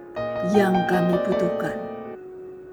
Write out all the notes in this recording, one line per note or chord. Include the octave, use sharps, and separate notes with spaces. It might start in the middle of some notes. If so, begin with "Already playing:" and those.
A#2 D#5
D#5
A#2 G5
G5
C4 D#5
D5
A3 D5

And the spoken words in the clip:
yang kami butuhkan.